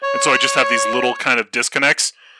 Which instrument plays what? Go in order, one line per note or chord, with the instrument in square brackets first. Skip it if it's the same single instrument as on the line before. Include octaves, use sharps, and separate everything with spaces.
[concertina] C#5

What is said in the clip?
And so I just have these little kind of disconnects.